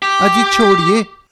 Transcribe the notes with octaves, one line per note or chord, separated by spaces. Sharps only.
G4